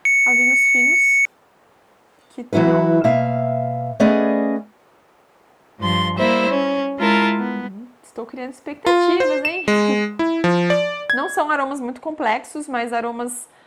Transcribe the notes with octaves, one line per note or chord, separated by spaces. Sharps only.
C#7
E3 F#3 E4 F#4 B4
B2 A#3 E5 F5
A3 B3 C#4 G#4 D5 D#5
G2 F3 C6
G3 A#3 E4 C5 E5
C#4
G#3 E4 F4 A#4 A5
B3
F4
C5
E7
G#3
E4
F3
D5
G#6